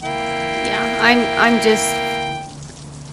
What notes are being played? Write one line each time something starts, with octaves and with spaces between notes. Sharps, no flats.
A#3 E4 G5